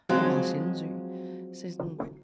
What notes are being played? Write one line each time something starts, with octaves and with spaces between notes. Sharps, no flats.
F3 F#3 G#3 C4